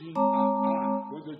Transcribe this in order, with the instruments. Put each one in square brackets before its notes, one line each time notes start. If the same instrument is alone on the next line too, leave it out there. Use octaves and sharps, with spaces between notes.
[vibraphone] G#3 C4 C#5 A5 A#5 D6